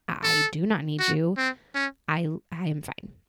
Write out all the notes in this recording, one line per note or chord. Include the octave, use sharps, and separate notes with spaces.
A4
F#4
C4
C#4